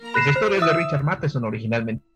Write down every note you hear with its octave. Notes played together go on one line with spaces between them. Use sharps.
B5 F#6 A#6 C7 E7
C5
E5 D#6 E6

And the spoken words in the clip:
esa historia es de Richard Matheson originalmente.